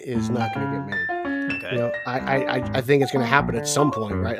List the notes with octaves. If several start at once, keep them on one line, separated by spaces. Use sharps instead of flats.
A2
G5
C#3
A6
F4
C#4
E7
D5
A#6
C2
D4
G#1
F#5
A#3
A#1
D3
F4
C#5
F#2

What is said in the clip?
is not going to get made. Okay, you know, I I I think it's going to happen at some point, right?